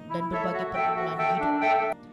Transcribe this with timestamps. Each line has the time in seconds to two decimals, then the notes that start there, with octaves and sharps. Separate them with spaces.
0.10 E4
0.32 A4 C#5 E5
0.53 F#4
0.74 A4 E5 G5
0.96 F#4
1.18 A4 E5 G5
1.40 D4
1.61 A4 E5 G5